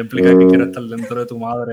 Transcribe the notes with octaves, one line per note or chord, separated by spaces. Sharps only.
F#2